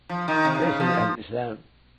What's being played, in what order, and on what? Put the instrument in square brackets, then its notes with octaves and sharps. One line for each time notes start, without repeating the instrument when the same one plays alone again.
[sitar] F3
D#3
C3
C#3
F3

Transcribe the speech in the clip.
ليس من أهل الإسلام